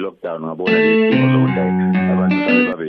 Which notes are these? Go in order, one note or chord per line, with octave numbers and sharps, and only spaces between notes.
A3
C3
F#2
F#2
D4
B3